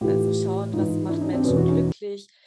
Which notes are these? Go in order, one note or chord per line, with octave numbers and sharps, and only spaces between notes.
A2 E3 F4 G4
G#2 E3 D#4 F4
D4 E4
C#4 D#4
C4 D4
E2 B2 B3 C#4
E4 F#4
C#4 D#4